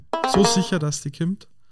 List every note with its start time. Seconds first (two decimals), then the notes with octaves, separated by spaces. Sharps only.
0.13 E4
0.24 C4
0.34 C#3
0.44 A#3